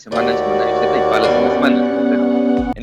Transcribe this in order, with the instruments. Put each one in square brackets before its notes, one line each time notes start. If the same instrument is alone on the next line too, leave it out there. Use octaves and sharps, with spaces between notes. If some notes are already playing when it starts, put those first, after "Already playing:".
[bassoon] D#2 [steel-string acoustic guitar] A3 G4 [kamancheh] F#4 D5
[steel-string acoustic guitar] G2 G3 G#5 [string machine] B3 C#4 F#5